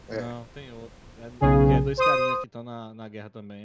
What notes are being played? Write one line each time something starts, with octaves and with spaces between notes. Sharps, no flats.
B1 C#3 G#4
C5 D#6